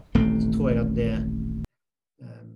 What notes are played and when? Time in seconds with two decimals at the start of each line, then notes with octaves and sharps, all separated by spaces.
0.15 D#1 A1 A3 C4